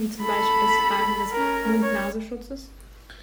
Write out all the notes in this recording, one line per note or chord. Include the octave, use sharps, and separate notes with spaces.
A4 B5
C#4 A#4
C#5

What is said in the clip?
wie zum Beispiel das Tragen des Mund-Nasenschutzes?